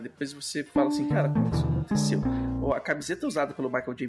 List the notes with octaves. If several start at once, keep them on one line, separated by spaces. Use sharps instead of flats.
D4
D3
A#2 E3 A3
D#2 B2 D3 E3
D3 G#3
A#1 C4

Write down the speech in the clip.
Depois você fala assim, cara, como é que isso aconteceu? A camiseta usada pelo Michael J.